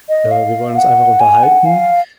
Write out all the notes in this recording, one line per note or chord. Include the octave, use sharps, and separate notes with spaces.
D#5
F5
F#5
G#5
F#5
F5